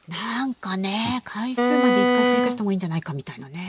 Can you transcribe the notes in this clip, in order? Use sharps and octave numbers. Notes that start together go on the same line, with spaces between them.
B3